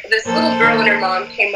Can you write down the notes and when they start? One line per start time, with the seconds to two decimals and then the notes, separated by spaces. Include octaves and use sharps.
0.25 A#2 F3 A#3 A4 C5
0.60 D#3 A#3 D#4